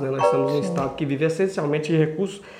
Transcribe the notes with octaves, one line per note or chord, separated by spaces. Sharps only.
B4 D5 G5 A#5 C#6